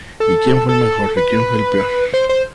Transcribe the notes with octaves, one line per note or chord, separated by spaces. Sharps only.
A4
A4
B4
C5
C5